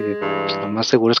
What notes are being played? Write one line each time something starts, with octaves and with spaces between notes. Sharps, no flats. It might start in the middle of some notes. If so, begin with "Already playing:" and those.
Already playing: G#3
G2 E3